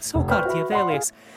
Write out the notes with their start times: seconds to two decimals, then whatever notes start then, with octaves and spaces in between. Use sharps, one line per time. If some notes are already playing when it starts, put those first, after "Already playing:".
0.15 F1
0.30 B4 C5 D5 G5 C#6 F6
0.45 F#4 B4 E5 B5
0.71 D5 F#5 B5 C6
0.90 G#4 F5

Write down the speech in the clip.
Savukārt, ja vēlies